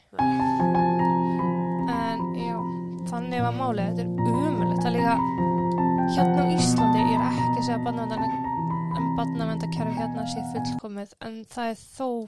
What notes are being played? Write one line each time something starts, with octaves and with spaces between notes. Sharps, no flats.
C3 G#5
A5
F3 G#5
G#5
A5
C3 A#5
F3 B5
C3 A#5
B5
A#5
F3 B5
A#5
C3 B5
F3
A#2
F3
A#2 A#5
B5
A#5
F3 A#5
G#5
C3 A#5
A#5
B5
F3 A#5
A#5
C3 A5
G5
F3 F#5
F#5
B2
A5
A#5
B5
B2 A#5
C3 A5
A#5
E3
B5
B5
C3 A#5
E3
B2 A#5
G#5
F5
F#5
B2 G#5